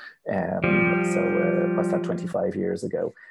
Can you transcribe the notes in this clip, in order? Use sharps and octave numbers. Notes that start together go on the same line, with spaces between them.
F3 G3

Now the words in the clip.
um, so uh, what's that 25 years ago?